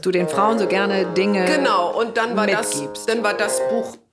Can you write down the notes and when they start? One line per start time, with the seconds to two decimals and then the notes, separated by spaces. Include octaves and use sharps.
0.19 D#3
0.33 C#3
0.48 C#3
0.54 A#2
0.61 G#2
0.76 A#2
0.90 G#2
1.03 G#2
2.32 G#2
3.17 G#2
3.31 A#2
3.45 C3
3.60 C3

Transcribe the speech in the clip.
du den Frauen so gerne Dinge Genau, und dann war, mitgibst. das, dann war das Buch